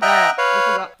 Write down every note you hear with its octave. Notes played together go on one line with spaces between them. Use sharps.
D#5 E5 F#5 G5 A#5
B4 C#5 F5